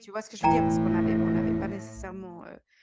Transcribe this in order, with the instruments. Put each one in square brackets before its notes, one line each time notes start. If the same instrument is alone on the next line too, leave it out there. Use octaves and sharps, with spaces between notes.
[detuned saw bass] E1 [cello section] A2 [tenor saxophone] E3 [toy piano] D5 G5 A#5